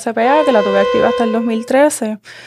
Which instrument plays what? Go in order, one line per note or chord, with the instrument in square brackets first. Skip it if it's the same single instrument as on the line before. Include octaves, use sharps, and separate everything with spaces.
[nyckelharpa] B4 C5